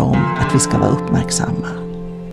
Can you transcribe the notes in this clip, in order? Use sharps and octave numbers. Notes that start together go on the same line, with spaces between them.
A#2 F3 C4 F4 A4
C3
D3
F3 C4 F4 A4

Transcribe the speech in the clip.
om att vi ska vara uppmärksamma.